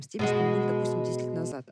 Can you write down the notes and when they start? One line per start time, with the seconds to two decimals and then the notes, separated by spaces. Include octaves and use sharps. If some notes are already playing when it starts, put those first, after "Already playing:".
0.19 B2 G#3 F#4